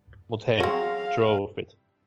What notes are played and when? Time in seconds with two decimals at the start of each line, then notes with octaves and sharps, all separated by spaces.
0.60 F#3 C4 G#4 F5 A#6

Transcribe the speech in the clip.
Mut hei, trofit.